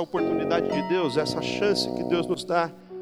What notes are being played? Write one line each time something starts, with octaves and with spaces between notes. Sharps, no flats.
F#1 E4 G#4 D#5 G5
F#3 D#5 E5 A#5
B1